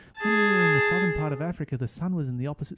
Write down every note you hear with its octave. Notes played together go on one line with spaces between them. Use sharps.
G#4 A5